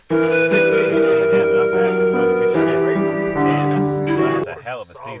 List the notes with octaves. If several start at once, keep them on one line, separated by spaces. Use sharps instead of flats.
E3 A#4
B4
G3 B4
A#4
B4
E3 A#4
G3
F#3
B3
E3 G4
G3
D3
G3
E4
E3 F#4